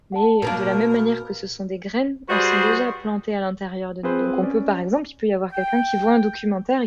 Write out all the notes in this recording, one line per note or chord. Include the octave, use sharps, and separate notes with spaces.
F#5 A5
B2 A#3 D4 A#4
G3 F#4 G#4 B4 C5
C4 F4 G#4 B4 C5
C#4 D5
G5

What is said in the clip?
Mais de la même manière que ce sont des graines, elles sont déjà plantées à l'intérieur de nous. Donc on peut, par exemple, il peut y avoir quelqu'un qui voit un documentaire et